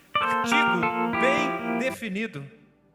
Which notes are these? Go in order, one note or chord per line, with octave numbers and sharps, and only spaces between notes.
D5
A#3 A4 C5
A#3
G4 A#4
F3
F4 A4
A#3
F3 E4 G4
F3
A#3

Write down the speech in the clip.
Artigo bem definido.